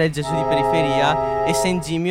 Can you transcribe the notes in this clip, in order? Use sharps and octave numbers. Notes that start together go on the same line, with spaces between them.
C3 G#4 E5 A#5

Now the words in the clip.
è Gesù di periferia e Saint Jimmy